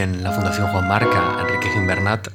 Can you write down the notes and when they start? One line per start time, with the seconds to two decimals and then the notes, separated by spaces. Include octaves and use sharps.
0.24 G#3 F5
1.01 G#2 B3 F#4 B4 C#6
1.43 B6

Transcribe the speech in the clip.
en la Fundación Juan Marca, Enrique Gimbernat.